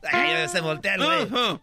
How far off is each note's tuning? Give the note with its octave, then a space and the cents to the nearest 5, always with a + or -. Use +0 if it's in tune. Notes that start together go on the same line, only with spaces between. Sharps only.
F4 +10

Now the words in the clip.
Ay, se voltea el güey.